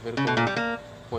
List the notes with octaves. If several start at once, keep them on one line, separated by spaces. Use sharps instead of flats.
C#3
B2
A#2
G3
A#3